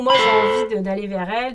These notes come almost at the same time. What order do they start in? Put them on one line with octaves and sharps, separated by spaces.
B5 C5 A4